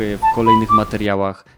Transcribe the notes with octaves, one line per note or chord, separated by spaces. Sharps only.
A5
B5
D6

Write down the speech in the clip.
y, w kolejnych materiałach,